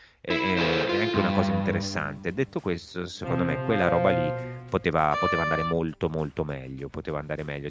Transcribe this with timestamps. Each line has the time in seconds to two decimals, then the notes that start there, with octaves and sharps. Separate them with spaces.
0.30 E4
0.57 E4 G#4 A4 C5
0.89 F4
1.14 G2
3.23 C3 F3
3.70 B2 F3
5.11 D5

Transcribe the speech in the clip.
è, è, anche una cosa interessante. Detto questo, secondo me quella roba lì poteva, poteva, andare molto molto meglio, poteva andare meglio.